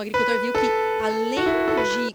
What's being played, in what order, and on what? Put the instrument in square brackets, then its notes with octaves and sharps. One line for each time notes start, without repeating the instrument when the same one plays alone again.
[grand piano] B4
A4
F#4
E4
A4
B4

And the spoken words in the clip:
agricultor viu que além de